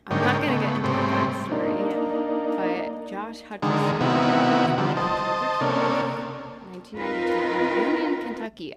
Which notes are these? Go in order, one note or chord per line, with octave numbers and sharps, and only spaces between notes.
G#2 D3 A#3 C#4 D#4 G5
C#3 A3 B3
G#2 C3 G3 A3 C4 C#4
A#3 D4 D#4
D3 D#3 G#3
C3 D#3 B3 E4 F#4
D3 F3 G3
C5 D#5 A5
C3 A#3 C#4 D4 A4
C4 D#4 F4 A#4 B4